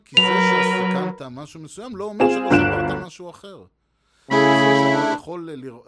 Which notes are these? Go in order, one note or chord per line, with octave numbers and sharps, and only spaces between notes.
F#3 A#4 B4 F7
C4 F4 G#4 E7
G1 D2 F4 F#6 D7 E7
C#3 A3 E4 G#4 B5
D4